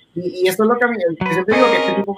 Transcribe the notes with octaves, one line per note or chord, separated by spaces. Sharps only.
F#3 B4
C4 C#4 G#4 A#4 D#5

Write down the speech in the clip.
Y, y eso es lo que a mí, yo siempre digo que este tipo de